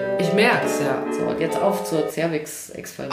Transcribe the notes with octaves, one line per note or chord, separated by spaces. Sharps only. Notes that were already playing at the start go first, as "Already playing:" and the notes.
Already playing: G3
G#4 C5 E5
G3
G#3 A#3 D4 F#4 A4 D5
A#3 D4 F#4 A4 D5
G#4 C5 D#5 F#5 A5
G#4 C5 D#5 F#5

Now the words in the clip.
Du. ich merk's, ja. So, und jetzt auf zur Cervix-Experiment.